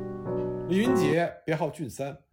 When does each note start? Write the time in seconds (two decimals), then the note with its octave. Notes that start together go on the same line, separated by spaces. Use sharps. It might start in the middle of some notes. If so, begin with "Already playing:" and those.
Already playing: B2 G3 D4 F#4
0.25 B2 F#3 B3 D4
0.85 A2 F#3 C4 F#4